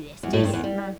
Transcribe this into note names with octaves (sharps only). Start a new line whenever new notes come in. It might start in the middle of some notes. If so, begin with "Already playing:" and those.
E2
A2
G2
E2
G3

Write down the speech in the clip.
this, do Yes, you?" No.